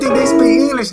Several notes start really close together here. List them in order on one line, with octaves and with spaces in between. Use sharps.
C#5 G#4 A#4 C#4 E4